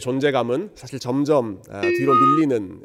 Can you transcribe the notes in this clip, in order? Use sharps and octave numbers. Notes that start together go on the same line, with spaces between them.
F4
D#6